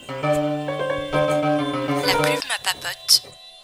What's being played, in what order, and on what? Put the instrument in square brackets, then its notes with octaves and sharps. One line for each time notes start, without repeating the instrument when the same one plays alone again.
[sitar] C3
[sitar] D3 [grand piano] D5
[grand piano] C#5
C5
C#5
[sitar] D3 [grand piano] C5
[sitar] D3
D3
C#3
C3
C#3
[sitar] C#3 [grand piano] B4
[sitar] D3 [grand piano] A#4
[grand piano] B4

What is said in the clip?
La plume ma papote